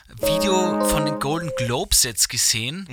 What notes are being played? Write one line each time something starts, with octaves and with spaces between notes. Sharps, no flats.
G#3 D#4 C#5
C5